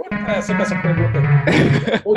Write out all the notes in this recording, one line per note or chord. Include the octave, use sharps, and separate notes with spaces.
G#3
G#3
F#3
G#3
F#3
E3
A2
C#3
D3
C#3
E3
C#3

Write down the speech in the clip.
Olha essa, com essa pergunta. Ou